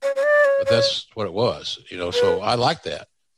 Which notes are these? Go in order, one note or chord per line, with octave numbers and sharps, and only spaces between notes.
C#5
C#5
D5
C#5
C#5
B4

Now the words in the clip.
but that's what it was, you know. So I like that.